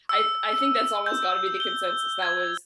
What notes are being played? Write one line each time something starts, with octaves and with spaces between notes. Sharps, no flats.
E6
G6
G7
G#6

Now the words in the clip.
I. I think that's almost got to be the consensus. That was.